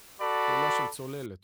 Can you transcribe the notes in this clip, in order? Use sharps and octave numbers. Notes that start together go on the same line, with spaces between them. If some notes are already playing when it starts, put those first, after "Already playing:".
F#4 A4 D5 B5